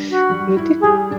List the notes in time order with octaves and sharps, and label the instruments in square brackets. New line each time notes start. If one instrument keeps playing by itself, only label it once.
[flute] F#4
G#4